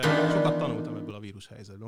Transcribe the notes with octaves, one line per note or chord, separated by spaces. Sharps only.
D#3 E3 B3 D4 E4 F4